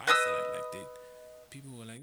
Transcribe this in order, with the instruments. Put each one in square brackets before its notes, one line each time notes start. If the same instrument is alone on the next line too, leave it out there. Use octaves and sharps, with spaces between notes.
[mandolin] B4 D#5 D#6 E6